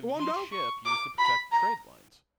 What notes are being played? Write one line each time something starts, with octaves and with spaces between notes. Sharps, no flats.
C6
C#6
D6
B5
A#5